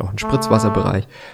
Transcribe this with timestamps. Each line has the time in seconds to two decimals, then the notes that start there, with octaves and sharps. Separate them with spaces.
0.23 A3